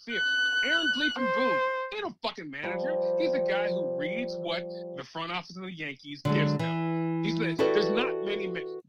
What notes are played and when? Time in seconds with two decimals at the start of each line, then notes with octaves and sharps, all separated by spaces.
0.14 F#6
1.18 C5
2.63 F3 G3
6.25 D3 F#3 G#3
6.59 E3
7.59 E4 F#4 G4 A4 B4 D5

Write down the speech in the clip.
fear. Aaron Bleeping Boone, ain't a fucking manager. He's a guy who reads what the front office of the Yankees gives him. He's the, there's not many men.